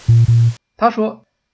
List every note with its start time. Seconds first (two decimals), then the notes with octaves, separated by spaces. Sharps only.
0.08 A#2
0.28 A#2